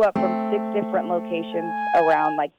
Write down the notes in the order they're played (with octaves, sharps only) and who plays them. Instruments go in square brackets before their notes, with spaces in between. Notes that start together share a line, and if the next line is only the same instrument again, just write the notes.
[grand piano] A3 [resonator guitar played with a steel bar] C4
[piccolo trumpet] G#5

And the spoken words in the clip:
up from six different locations around like